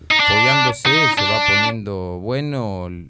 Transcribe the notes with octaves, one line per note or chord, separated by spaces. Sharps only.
D#4
D4
D#4
D4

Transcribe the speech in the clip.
fogueándose, se va poniendo bueno,